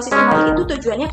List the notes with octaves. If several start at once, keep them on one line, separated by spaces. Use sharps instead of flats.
G#3 C#4
D#3